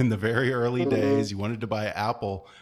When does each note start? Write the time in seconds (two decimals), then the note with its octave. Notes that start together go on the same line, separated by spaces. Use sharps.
0.79 F3
0.85 C#3
0.90 C3
0.96 F2
1.02 C#3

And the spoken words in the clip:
in the very early days, you wanted to buy Apple.